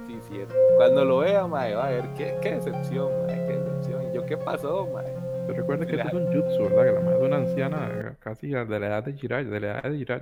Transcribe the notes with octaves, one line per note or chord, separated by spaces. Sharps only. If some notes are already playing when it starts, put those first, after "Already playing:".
Already playing: A#3
A#2
A#2
A#3 C5
F3
A#3
A#2
A#2
A#2
G#3 E5
C#3 F5
G#3 G5
F3 G#5
C#3
G#3
C#3 G5
F3
G#3
F3 E5
C#3
C#3
C3
C3
C3
C3 C#5
C3
C3
C4
F3
C4
C3
F3
C3
F3
F3
C4
C4 C5
F3
F3
C4
C4
G#3
C4 G#4